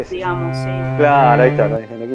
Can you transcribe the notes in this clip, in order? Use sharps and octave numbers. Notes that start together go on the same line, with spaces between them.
C3
D3